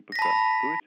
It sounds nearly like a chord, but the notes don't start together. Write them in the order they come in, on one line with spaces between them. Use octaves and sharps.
A#6 B6 A5 B5